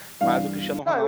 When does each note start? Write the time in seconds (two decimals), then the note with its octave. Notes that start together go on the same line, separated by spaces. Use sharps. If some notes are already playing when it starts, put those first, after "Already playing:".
0.21 G2 E3 F5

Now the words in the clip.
mas o Cristiano Não, Ronaldo.